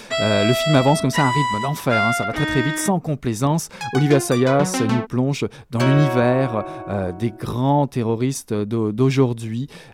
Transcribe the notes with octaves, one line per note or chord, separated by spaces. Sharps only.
E5
B5
F5
D#4
G#5
F#5
F4
D6
B4
F#3
C4
A3
D#4 E4 F#4 C#5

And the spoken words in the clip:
Euh, le film avance comme ça à un rythme d'enfer, hein, ça va très très vite, sans complaisance. Olivia Sayas nous plonge dans l'univers des grands terroristes d'au- d'aujourd'hui,